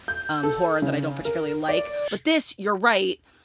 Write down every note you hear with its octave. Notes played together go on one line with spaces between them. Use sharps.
G6
A4
C#3
A#4
D5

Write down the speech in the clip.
um, horror that I don't particularly like. But this, you're right,